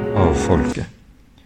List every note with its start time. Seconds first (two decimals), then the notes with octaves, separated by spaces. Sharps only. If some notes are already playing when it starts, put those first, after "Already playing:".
Already playing: C#2 B2 F#3 G#3
0.16 C#2 A#3
0.33 B3
0.41 B2
0.49 B3